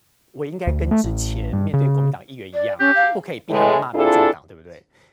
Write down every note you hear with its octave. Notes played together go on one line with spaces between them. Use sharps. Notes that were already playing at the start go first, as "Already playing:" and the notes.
D2
A3
A1
G2
C#3
D5
C#4 G4
F5
A2 E3 G#3
C3 D4 E4 F4 G#4 A4